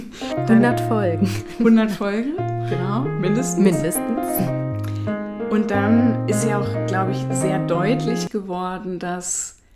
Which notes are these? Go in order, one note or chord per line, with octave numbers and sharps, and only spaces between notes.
C4
D#4
C3 F4
D#4
A#2 F4
G#2
A#2 F4
C3 G#4
D#3 G#4
G#4
F3 F4
D#4
C4
F4
D#4
C3 C4
D#4
G#2
G#3
A#3
G#2 C4
D#4
C4
A#2
G#3
C3 A#3
G#2
A#2 D#4
C3 C4
C4
D#3 D#4
D#3 F4
F3 G#4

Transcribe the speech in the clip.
100 Folgen. 100 Folgen, genau, mindestens. Mindestens. Und dann ist ja auch, glaube ich, sehr deutlich geworden, dass,